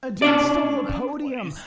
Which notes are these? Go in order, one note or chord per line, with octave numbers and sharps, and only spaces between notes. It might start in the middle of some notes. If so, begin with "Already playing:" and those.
C#4 D4 D5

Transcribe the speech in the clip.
A dude stole a podium.